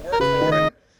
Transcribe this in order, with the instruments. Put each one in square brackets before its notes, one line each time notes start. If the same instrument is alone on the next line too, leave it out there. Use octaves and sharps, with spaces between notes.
[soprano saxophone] A#4
[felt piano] C#3 [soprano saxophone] B4
[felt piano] D#3
[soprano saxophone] D#5